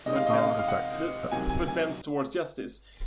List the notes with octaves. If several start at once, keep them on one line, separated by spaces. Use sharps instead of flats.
C3 D#3 G#3 D#5
F5
D#5
F5
F5
F#5
C3 D#3 F#3 G#5
G#5
G#5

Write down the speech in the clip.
but Ja, bends, exakt. the, but bends towards justice.